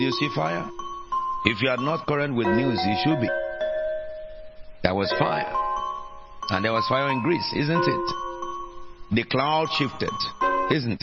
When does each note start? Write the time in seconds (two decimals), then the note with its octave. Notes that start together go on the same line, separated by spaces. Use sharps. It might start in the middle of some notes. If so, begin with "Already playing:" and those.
Already playing: F4
0.12 C#6
0.46 C#6
0.79 C#6
1.12 C6
1.45 D#6
1.78 C#6
2.45 F4 A#4 C#5 F5
2.78 F#5
3.11 D#5
3.28 C#5
3.61 D#5
5.05 D#5
5.10 F#4 A#4 C#5 F5
5.32 G#5
5.54 C6
5.76 C#6
6.43 C#6
6.76 C6
7.10 A#5
7.75 F4 C5 C6
8.08 C#6
8.42 C#6
9.65 C#6
9.75 D#6
10.08 C#6
10.41 C#4 F#4 A#4 C#5 C6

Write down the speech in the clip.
you see fire? If you are not current with news, you should be. There was fire. And there was fire in Greece, isn't it? The cloud shifted, isn't